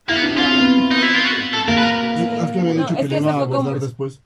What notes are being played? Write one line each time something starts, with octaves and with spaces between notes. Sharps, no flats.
A#3 E4
B3
D4
C4 F4
B3
D#4
E4
F4
F#4
A4
A#3 A#4
B4
A#4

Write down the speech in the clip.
No, la de mi papá yo creo que después no, o sea, quieren Sí. Es que había No, dicho es que le iba a fue como- abordar después.